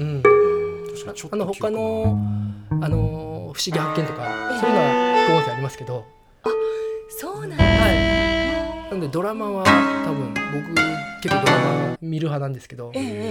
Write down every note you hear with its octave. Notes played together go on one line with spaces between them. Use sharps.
G#4
G#2
D#3
A1
D3 D#3
A2 F#5
A#2 F#3 B3 A5
A4
A4
E1 A#1 G2 E4
G#3 C#4 D#4 E5
G#4
F5 F#5
G3 G5
B2 E3 D4 F#5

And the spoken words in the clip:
うん、確かにちょっあの他のあの不思議発見とかええ。そういうのは副音声ありますけど。そうなんですね、うんなんでドラマは多分僕結構ドラマ見る派なんですけど